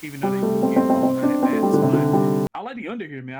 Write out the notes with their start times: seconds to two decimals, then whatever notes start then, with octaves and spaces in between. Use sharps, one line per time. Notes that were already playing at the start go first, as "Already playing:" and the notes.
0.23 G3
0.43 A3
0.63 C4
0.76 C4
0.90 C4
1.03 C4
1.23 D4
1.43 C4
1.53 A3
1.63 G3
1.73 D3
1.82 C3
1.93 D3
2.13 G3